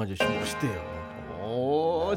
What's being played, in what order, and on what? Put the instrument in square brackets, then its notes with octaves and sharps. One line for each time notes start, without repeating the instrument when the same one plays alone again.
[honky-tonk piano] D#2 G#3 C5 G6 D7 F7